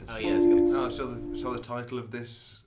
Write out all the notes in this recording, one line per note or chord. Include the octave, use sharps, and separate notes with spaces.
D4 F4 A4